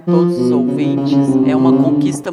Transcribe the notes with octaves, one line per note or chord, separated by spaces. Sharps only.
F3
B2
C#3
D3
C#3
C#3
D3
C#3
C3
C3
C3
C#3
D3